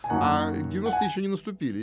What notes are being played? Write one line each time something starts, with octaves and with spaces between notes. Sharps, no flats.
G#5
F#2 D#3 A#3 F#5
F#5
G#5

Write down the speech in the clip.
а 90-е еще не наступили.